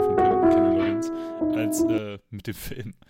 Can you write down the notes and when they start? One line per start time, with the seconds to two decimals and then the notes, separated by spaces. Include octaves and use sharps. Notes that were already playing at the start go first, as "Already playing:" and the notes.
Already playing: F#4 G#4
0.18 F#4
0.31 F#4
0.43 E4
1.41 D#4
1.78 E4